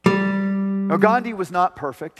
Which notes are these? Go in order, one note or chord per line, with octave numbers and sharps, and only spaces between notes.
G3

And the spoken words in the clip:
Now, Gandhi was not perfect.